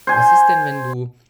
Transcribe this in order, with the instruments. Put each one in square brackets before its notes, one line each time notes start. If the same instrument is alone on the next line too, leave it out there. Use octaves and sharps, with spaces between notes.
[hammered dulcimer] C5 G#5